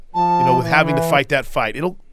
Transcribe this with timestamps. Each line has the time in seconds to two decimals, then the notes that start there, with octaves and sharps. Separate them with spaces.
0.15 F3 A5
0.61 E3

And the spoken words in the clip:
You know, with having to fight that fight, it'll.